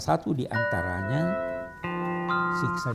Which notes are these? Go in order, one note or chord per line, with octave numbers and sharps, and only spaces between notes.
D5 B5 F#6 A#6
F2 C5 E5
G1 D#3 F3 G5
C6 D#6 F6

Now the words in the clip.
satu di antaranya siksa